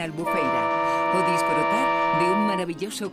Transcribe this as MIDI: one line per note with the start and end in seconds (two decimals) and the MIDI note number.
0.24 2.59 52
0.24 2.59 74
0.24 2.59 82